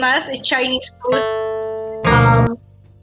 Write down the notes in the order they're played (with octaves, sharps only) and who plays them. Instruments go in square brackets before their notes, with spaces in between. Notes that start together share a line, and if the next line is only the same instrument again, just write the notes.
[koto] A3
[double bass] D2 B2 [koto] F3 A#3